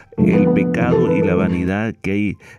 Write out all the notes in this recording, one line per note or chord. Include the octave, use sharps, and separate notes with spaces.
F2 D3 F3 A3
B3
B3
F2 E3
A4
B4
A4
G#2 F3